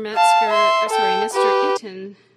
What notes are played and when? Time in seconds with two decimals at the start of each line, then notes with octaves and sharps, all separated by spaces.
0.14 F5 A5
0.49 E5 C6
0.89 A4 G5
1.33 G4 B4